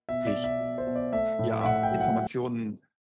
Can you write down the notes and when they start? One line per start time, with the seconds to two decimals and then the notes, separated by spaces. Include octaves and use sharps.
0.09 B2 E5
0.27 D5
0.34 B2
0.44 E5
0.60 B2
0.78 C5
0.87 B2
0.96 D5
1.13 A3 E5
1.39 A2
1.61 E5
1.65 A2 F#5
1.83 G5
1.91 F#3
2.01 F#5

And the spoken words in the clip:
ich ja Informationen